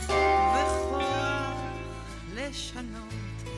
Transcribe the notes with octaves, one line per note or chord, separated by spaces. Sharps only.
C4 D#4 F4 G4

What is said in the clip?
וכוח לשנות